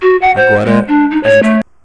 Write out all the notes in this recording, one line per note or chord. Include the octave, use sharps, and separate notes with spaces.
F#4
F#5
C5
G#3
D4
D#4
C#5
A3